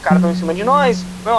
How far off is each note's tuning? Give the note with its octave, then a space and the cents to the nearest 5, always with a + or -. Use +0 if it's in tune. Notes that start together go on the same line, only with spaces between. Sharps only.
F#3 -30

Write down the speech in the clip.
caras estão em cima de nós. Meu,